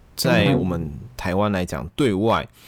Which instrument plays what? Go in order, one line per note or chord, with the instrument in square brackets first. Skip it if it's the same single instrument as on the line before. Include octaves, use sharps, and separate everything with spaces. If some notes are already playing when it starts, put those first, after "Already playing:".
[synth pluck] E3
F3
G2
C#3
B2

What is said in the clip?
在我们台湾来讲，对外